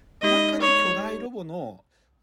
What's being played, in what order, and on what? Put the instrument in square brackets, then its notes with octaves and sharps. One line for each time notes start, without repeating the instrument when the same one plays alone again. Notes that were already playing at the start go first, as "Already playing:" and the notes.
[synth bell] G#3 D#4 G4 [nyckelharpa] D#5
[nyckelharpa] C#5